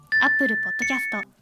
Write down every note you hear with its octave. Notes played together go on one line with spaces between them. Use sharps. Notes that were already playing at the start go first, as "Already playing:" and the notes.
A6
C#7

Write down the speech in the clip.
Apple Podcast、